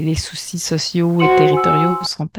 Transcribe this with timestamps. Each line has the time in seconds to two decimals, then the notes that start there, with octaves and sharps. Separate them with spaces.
1.20 F#4 C5 F#5 C6 C#7 F#7
1.53 G#5 E6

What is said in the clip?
les, soucis sociaux et territoriaux sont